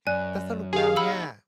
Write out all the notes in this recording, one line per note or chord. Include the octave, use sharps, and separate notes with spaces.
F#2 D5 G#5 F#6
G4 G#4 F5
D#4 F#5 B5 E6